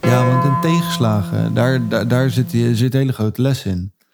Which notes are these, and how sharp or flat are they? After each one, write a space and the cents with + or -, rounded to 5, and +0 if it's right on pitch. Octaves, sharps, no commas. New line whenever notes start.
F3 -45 E4 +45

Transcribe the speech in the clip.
Ja, want in tegenslagen, daar, daar, daar zit, je, zit hele grote les in.